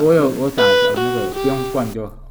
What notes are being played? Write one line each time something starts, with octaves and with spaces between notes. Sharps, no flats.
B4
F#4
G4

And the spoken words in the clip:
我有我打一下，我那个不用灌就